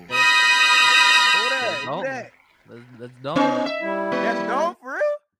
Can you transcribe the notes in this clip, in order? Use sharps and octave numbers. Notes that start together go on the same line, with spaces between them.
B5 D#6 F6 G6 A#6 B6
B3 C#4 D#4
E5
G3 E4
A#3